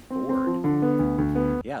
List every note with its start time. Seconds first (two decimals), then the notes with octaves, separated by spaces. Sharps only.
0.10 C4
0.29 C4
0.46 F3
0.64 D3
0.82 B3
0.99 D2
1.18 D2
1.35 B3